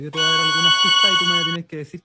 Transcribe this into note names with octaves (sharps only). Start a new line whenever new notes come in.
C#6 F#6